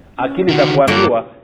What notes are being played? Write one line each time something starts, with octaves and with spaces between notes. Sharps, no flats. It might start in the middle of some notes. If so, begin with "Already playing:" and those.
C#4
D3 D#3 F#4
G2 F#3 A#3 F4 A4